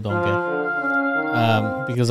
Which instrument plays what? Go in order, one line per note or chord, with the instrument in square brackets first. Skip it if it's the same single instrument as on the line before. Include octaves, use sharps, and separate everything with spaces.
[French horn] F3 [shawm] F5
[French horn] D3
C#4
D#3
C4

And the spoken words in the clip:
don't get. Um, because